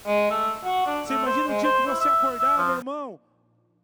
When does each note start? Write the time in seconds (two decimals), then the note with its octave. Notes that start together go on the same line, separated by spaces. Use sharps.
0.06 G#3
0.30 A3
0.64 F#4
0.87 D4
1.07 A3
1.26 C5
1.48 G#3
1.64 C5
1.87 E4
2.00 E5
2.39 E5
2.57 F3